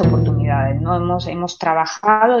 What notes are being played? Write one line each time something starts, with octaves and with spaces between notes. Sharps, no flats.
D#2 A#2 E3 F#3